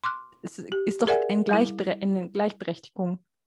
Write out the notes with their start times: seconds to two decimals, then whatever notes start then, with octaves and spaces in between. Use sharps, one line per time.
0.04 C6 D6 F6 F#6
0.72 G4
1.07 G#4 A#4 D5 E5 F#5 G#5
1.49 G3 E4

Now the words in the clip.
es ist doch ein Gleichbere eine Gleichberechtigung.